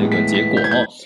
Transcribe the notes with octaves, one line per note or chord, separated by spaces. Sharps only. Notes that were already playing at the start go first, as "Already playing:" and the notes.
Already playing: A2 E3 G#3 B3
B6
B6
G6
G#6
G6